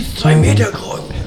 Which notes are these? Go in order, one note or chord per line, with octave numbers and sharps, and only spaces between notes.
D#3
F#2
G#2